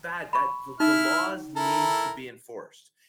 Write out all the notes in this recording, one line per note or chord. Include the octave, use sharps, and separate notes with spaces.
B5 C#6
D#4 E4 E5 F6
E4 A4 A#4